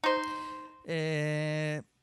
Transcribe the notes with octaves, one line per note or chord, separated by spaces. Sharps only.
D#4 C5